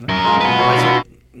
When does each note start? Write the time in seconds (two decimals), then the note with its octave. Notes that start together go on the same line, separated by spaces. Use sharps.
0.09 F#2 A#4
0.24 G#3 F4
0.41 F#4 B4
0.59 B2 C#5 A#5
0.77 D4 E4 A#5